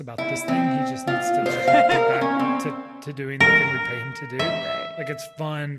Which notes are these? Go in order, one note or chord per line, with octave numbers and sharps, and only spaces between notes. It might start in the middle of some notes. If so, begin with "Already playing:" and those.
E4
C4
F4
C5
F5
A#4
C#4
C4
A#4
E5